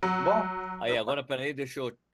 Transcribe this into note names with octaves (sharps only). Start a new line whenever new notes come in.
F#3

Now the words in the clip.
Tudo bom? Aí, agora, peraí, deixa eu